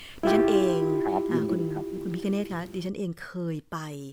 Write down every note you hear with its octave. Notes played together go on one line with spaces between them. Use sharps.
E4 F4 G4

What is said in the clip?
ดิฉันเองคุณคุณพิคเนตคะดิฉันเองเคยไป